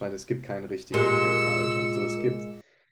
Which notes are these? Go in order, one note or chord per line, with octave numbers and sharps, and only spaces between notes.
A#2 G#3 G4 A#4 E6 C#7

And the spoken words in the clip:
weil es gibt kein richtig und kein falsch. Also es gibt,